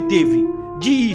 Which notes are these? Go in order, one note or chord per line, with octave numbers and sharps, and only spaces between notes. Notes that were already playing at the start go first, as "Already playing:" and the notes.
Already playing: E4
F4